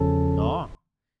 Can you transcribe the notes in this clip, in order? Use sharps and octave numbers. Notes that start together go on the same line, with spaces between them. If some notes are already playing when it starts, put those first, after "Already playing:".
Already playing: E2 C#3 F3 C#4 A4 A5